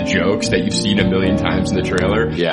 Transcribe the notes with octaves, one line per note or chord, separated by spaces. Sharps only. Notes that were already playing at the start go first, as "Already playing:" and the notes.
Already playing: D2 C4 D4
A#3
A#1
F3
A#1
D#2 C#4 D#4
D#2
F#3
D#2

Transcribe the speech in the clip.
jokes that you've seen a million times in the trailer. Yeah.